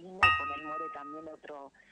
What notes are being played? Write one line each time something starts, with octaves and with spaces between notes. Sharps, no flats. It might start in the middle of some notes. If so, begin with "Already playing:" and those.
D#6 A#6 E7 F7